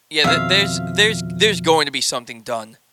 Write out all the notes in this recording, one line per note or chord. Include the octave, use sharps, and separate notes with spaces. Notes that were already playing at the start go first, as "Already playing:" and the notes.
F2 B2 D#3 E5 F5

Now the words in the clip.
Yeah, there's there's there's going to be something done